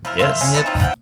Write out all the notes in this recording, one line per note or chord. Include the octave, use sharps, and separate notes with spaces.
F3 E4 A#4
A3 E5 F5 C6
G#3 C#4
A4 B4 D#5 A5
C4 D#4 F4
F3 F#5 G5